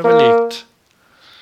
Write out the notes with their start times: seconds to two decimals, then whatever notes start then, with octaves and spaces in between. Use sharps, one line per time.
0.04 A#3